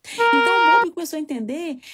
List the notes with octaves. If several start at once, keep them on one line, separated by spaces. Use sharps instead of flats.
A#4